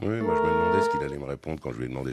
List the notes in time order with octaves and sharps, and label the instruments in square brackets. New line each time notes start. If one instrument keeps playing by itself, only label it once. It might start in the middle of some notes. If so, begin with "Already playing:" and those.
[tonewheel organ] A3 [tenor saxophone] A#4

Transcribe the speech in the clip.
Oui, moi je me demandais ce qu'il allait me répondre quand je lui ai demandé